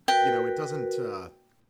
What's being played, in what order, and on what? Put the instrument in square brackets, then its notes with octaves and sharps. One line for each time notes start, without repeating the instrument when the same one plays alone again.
[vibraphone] F#4 A#4 B4 [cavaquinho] G5